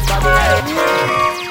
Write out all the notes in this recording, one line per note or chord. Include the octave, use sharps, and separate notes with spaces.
C#5 F#5 C#6
D4 D#4 A#4 C5 C#5 D#5
D#5 C#6 D6